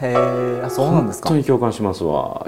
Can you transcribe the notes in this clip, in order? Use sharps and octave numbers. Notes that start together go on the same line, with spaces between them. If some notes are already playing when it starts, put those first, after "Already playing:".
F4 F#4 G#4 C#5 D5 E5